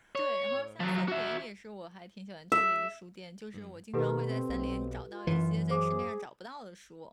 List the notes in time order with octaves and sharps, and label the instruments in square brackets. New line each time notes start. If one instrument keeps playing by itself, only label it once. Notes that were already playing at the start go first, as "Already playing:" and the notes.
[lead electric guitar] C#5
F3 F#3
F#4 E5
[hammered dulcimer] E5
[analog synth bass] B2 [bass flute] D#3 [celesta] G4 A4 B4
[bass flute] C4
[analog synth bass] B1
[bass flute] F4
[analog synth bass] F#2 [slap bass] E3
[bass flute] G#4 [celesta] C5 D6